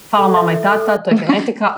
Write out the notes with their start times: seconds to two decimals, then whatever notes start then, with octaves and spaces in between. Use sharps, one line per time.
0.18 A4
0.36 E5
0.54 E5
0.72 A4